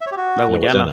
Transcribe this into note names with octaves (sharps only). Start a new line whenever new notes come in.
E5
C#5
G4
F#4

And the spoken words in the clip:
la Guyana, Guayana.